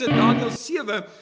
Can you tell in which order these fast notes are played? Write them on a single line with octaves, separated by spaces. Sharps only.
D4 C#3 A#3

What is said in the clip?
het Daniël 7